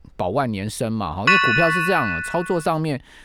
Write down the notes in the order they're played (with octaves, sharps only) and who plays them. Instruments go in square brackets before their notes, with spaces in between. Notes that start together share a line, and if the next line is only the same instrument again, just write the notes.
[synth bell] C#6 F#6 A6 B6 D#7 E7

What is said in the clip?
保万年生嘛，哈，因为股票是这样，操作上面。